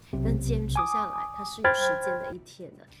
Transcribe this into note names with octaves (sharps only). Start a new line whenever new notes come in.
B1 C3
G#5 D6 D#6
C5 G5 B5 F6 G#6 A6